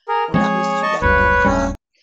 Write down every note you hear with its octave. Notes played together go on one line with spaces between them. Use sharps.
G#4 A#4
F3 G#3 C4 G#4 C#5
D#5 A5 C#6
F#1 D2 G2 B4 C#5
D1 G2 G3 C#4